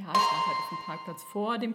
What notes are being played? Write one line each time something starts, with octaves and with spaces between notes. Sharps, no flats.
A#5 C6